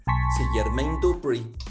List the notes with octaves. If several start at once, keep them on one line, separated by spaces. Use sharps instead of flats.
B1 G#5 A5 C6 C#6 B6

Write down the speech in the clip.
si Jermaine Dupri